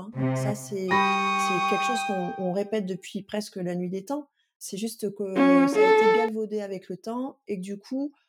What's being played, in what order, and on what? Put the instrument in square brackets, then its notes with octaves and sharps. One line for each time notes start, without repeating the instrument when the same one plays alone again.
[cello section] C3
[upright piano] G3 B5 A#6 [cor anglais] G5 [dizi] C#6 [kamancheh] D#6
[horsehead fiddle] C#4
A4